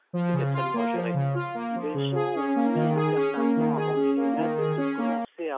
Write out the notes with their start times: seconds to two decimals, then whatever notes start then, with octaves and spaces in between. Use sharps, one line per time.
0.13 F3
0.33 C#3
0.54 F4
0.74 A#3
0.94 F3
1.14 C#3
1.35 F4
1.55 A#3
1.75 F3
1.94 C#3
2.15 G#4
2.35 C#4
2.56 A#3
2.75 D#3
2.95 G#4
3.17 C#4
3.36 A#3
3.56 D#3
3.76 G#4
3.96 C#4
4.17 A#3
4.37 D#3
4.58 G#4
4.77 C#4
4.98 A#3